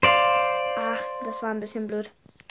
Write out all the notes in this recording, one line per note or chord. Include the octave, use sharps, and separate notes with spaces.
C5 D5 F5